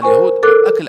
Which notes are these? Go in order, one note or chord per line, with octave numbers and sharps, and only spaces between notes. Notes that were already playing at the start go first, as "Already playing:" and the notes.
A#4 C5 G#5 C#6
A4 A#4 D6 F#6